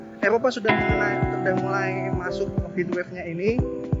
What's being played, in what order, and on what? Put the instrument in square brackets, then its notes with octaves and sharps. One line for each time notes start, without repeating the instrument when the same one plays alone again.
[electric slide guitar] C3 E4 F#4 F5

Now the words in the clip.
Eropa sudah mengenai sudah mulai masuk heat wave-nya ini.